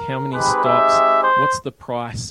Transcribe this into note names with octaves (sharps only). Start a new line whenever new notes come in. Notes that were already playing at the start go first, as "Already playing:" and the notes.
Already playing: A#4
G#3 C4 D#4 G4 B4
E5
C5